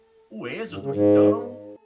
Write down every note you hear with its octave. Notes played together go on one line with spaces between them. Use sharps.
G2
C#3
G#2